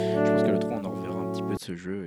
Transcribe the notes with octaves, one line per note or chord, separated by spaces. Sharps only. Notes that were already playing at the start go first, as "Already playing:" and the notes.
Already playing: A2 F#3 A3
D4
D4
A2 F#3 A3 C#4